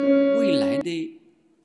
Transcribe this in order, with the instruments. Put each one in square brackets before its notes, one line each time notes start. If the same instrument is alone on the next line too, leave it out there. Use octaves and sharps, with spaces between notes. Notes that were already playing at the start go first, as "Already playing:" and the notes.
Already playing: [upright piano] C#4